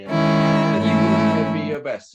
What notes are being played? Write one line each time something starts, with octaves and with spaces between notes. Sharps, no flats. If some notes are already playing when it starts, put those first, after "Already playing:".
D#3 G#3 C#4 E4
G#2 E3 A3 C#4 E4